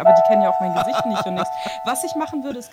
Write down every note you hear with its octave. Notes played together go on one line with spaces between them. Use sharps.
E5 F#5 A5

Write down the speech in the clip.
aber die kennen ja auch mein Gesicht nicht und nichts. Was ich machen würde, ist